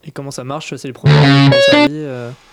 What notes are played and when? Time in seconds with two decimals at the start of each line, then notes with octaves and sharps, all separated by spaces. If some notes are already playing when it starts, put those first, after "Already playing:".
1.06 D2
1.22 C#3
1.52 C#5
1.72 D4